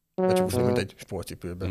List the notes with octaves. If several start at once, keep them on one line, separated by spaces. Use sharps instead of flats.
F#3
B2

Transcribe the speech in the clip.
becsúszni, mint egy sportcipőben.